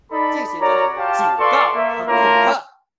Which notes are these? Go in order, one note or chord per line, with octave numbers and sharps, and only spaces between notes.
D#4 A4 D5 B5
F#4 A#4 C#5 D5 A#5
F4 G4 F5 A5
F4 A4 B4 D5 C6 C#6
A#3 E5
A3 A#3 C#4 E4 F4 A#4